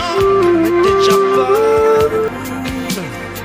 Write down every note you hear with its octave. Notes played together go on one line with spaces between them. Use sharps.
G4
F4
E4
F4
G4
G4
A4
A4